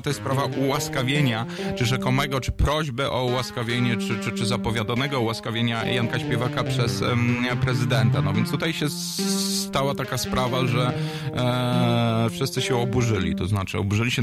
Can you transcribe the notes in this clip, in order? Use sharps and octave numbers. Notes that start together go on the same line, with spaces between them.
G#2
C3
D3
D#3
F3
G3
G#3
G3
G3
G#3
G3
D#3
D3
D3
C3
G2
G#2
B2
C3
D3
C3
D3
F3
G3
G#3
G3
F3
D3
D#3
F3
G3